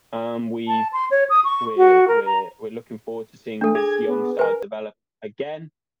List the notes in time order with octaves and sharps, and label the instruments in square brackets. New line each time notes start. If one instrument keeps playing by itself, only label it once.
[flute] A5
C6
C#5
D#6
C#6
F#4
A#4
A#5
[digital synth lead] A3 [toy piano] D4 A4
[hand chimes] G#4 [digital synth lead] G#6
[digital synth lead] B3
[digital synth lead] A#4 [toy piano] B4 G#5